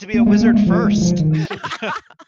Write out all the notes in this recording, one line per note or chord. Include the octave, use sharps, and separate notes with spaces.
A#3
G#3
A#3
G#3
F3
G#3
D#3
F3
D#3